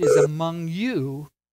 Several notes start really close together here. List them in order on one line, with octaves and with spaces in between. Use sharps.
A4 B4 G#4